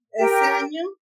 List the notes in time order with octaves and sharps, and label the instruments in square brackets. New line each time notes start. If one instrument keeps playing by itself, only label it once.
[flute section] G4 A#4 G5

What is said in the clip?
ese año,